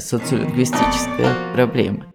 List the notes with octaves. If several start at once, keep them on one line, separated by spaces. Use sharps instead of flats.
B2 D#3 B3 C#4
F2 A#2 A3 D#4 C#5 D5
F3 A#3 F4 F#4 C5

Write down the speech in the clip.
социолингвистическая проблема.